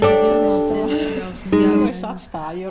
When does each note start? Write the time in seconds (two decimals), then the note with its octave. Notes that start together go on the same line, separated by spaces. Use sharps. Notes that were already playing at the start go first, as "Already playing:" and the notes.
0.02 D4 G4 A4 D5
1.53 G#3 D#4